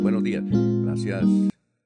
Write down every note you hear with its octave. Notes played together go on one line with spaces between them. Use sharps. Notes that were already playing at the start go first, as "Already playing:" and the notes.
Already playing: G3 A#3 D4 F4
A#2 G#3 C4 F4
G3 A#3 D#4